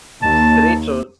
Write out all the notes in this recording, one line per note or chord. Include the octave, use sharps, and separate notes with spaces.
D#2 A5